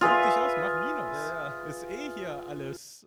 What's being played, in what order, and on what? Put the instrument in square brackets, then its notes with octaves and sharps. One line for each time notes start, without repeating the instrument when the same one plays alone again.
[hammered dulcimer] F4 G#4 B4 E5